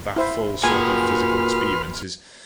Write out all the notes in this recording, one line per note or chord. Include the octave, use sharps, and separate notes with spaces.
E4 C5
A#2 F#4 G#4 B4 G#5 C6 F6